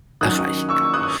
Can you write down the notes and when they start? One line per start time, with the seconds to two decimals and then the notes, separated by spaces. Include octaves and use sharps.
0.21 D#3 F#3 C#4 D#6 F#6
0.69 C#6 E6
0.94 D#6 F#6